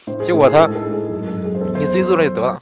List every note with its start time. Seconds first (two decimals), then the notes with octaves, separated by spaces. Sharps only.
0.07 A2 C5
0.20 G#4
0.33 A2 G#4
0.46 G#4
0.58 G#2 A4
0.76 A4
0.85 G#2
0.93 G#4
1.10 F#2
1.27 A4
1.36 F#2
1.45 G#4
1.55 C5
1.61 E2 A4
1.75 C5